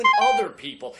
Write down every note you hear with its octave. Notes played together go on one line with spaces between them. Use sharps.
C6
G#5
G5